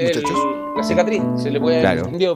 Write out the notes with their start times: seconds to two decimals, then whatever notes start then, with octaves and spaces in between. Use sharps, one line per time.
0.24 B5
0.34 D4 C6
0.76 A3 B5
1.18 B2
1.61 B2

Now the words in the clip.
la cicatriz, se le puede haber claro.